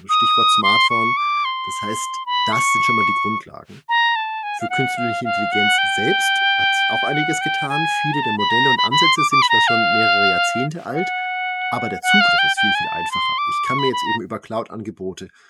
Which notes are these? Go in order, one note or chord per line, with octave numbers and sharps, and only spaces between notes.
D#6
C6
C#6
D6
C6
B5
C#6
A#5
A5
G#5
F5
F#5
F5
F5
F#5
G5
F#5
G5
G#5
A#5
A5
B5
A#5
B5
B5
C6
D6
D6
B5
A#5
F5
F#5
F#5
F5
G5
G5
G#5
A5
C6
D6
C#6
B5
B5
A#5